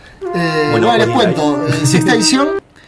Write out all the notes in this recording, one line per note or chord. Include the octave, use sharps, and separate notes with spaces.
G4
F4
D4
D#4
G4